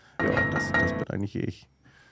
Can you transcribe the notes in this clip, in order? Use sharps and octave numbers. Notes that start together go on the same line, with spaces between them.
G1 F2 E3 A3 A#6
A#6
A#6
G1 F2 E3 A3 A#6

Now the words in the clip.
Ja, das, das bin eigentlich ich.